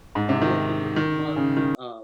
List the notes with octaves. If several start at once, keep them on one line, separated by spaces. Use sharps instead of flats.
G#2
C3
D#3
D#3
C#3
D#3